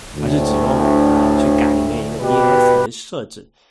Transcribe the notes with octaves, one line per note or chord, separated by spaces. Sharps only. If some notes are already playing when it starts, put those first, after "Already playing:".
D2 A2
B2 G4 B4